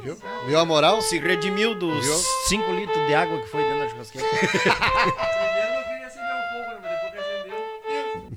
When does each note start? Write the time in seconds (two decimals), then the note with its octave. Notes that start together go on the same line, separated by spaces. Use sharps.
0.23 B4
0.89 A4
1.23 G#4
1.89 B4
2.23 C5
2.55 A4
2.88 A4
3.54 A4
4.21 A4
4.54 B4
4.87 C5
5.19 E5
6.19 F5
6.85 E5
7.18 D5
7.51 A4
7.84 A4